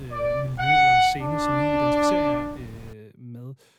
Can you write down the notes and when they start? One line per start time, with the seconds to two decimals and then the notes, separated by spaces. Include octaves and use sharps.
0.11 D5
0.59 F#5
1.21 D4